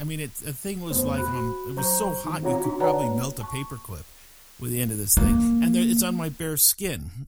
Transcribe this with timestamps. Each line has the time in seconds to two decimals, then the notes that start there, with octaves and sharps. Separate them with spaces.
0.91 F2 A3 B3 C5
1.16 F#4 B5 F#6
1.77 F#3 C5 A#5 C#6 G6
2.24 D#3 D#4
2.42 C4 F4 F#4 C#5 F#5 A#5
2.64 D4 D#4 F#4
2.80 B4 C#5 D5 F#5 A5 A#5
3.02 A#3
3.41 A5 C#6
5.17 A#3